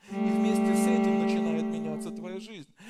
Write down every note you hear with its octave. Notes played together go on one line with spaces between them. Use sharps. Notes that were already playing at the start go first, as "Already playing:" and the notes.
G3 A3